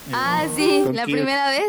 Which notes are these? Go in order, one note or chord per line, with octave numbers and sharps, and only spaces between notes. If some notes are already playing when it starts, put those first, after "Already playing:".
F3
D#3
G4